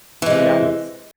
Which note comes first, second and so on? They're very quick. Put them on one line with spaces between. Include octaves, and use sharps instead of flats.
E3 G#3 C3